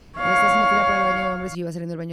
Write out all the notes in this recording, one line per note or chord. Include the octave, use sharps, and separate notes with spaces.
C#5 F5